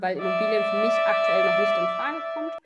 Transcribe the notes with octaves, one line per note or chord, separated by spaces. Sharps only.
D5 E5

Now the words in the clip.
weil Immobilien für mich aktuell noch nicht in Frage kommt.